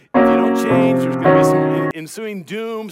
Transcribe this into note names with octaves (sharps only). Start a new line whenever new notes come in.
F#3 A#3 C#4
C3 F3 C4
D#3 F#3 C#4